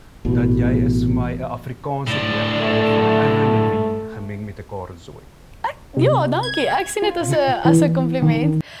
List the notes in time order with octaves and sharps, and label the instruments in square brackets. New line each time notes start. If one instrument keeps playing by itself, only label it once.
[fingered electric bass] A1 B2
[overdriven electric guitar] A2 D4
[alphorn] A3
[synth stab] C3
G#6
F4
E3
D#3